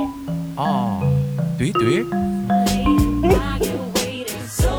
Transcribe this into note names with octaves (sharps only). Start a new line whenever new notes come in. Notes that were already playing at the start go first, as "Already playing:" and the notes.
Already playing: C#4
E3
G3
C#3
E3
F4
G3
G3
D4
F#3
F#3